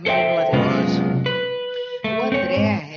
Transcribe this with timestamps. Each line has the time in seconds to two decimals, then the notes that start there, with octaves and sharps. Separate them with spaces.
0.06 A4 C5 E5 G5
0.53 C3 F#3 G#3 B3 C#4 F4
1.26 B4
2.04 A3
2.32 C4 C#5
2.56 G#2